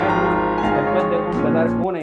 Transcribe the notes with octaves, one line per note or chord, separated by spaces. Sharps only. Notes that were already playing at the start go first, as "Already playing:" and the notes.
Already playing: G#1 G#2 F3 G#3 F4
A#5
G#5
G#2 D#3 G#3 F4 F5
D#5
C#5
A#2 F3 C#4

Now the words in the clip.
año después de completar una